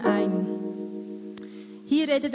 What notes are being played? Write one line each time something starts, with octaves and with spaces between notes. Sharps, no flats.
G#3 D#4 F#4 A#4